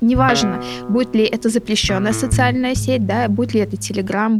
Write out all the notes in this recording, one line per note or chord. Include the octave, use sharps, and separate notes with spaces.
B2
C#3
B2
C#3
B2
A2
A2
G#2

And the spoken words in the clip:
Неважно, будет ли это запрещенная социальная сеть, да, будет ли это Телеграм,